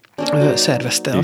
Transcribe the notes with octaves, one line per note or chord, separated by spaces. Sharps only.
A#3 C#4 D4
F#3 D#4 C5 D5